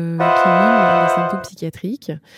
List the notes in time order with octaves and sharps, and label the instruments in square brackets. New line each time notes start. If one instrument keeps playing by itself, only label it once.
[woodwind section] F4 B4 C5 D#5 E5 F#5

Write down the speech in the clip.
qui miment des symptômes psychiatriques